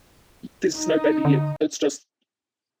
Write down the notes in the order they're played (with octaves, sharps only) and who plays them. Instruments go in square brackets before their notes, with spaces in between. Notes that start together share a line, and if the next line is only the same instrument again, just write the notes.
[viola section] D#4
[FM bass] D3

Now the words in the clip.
there's no baby yet. It's just